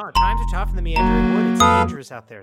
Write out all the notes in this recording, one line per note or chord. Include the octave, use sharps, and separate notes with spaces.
F1 A#5 C6
F#3 A#3 A#5
F2 A4 B4 F5 D#6